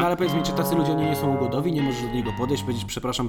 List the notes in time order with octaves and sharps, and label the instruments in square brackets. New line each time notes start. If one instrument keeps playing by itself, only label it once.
[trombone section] C#3 [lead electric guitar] F#3 C6
[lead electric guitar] G2 F5
A#3 G#4
G2 A#5